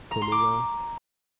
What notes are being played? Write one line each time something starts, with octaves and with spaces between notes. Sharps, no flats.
A#5
C6
D6